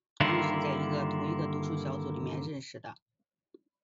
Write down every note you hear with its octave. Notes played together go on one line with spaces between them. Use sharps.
G2 D3 D#3 A#3 E4 F4